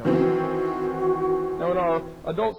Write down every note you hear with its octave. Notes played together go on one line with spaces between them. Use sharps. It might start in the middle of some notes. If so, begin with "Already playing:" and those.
D#3 E3 C4 F#4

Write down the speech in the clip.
ourselves. Now, in our adult